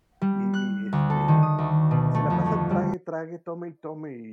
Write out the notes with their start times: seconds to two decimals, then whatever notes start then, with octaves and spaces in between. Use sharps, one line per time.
0.22 G3
0.54 F#6
0.93 D2
1.10 A4
1.28 D#3
1.43 D#6
1.58 D2
1.91 B2
2.15 A3
2.30 F2
2.46 A3
2.70 G3